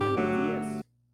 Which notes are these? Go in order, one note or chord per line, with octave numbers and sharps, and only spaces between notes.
G#2 G4
G1 F#3 A3 D4